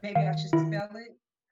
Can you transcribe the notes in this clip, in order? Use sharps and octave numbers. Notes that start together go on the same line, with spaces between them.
D#3 F5
D#3 E4